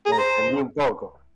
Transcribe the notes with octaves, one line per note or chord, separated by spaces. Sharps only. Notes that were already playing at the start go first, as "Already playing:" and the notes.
G#4
A#5
C5